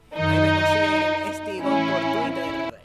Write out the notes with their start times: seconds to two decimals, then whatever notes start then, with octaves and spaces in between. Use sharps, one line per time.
0.15 F#2 D#3 D#4
1.60 A2 E3 C#4 E4
2.32 C#4 E4